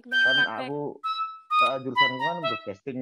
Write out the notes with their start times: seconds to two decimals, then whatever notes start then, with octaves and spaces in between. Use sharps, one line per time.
0.12 G6
1.04 E6
1.51 D#6
1.96 B5
2.19 A#5
2.42 E5